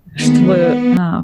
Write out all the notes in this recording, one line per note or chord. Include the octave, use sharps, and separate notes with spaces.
D#2 D#3 G#3 B3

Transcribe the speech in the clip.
чтобы а,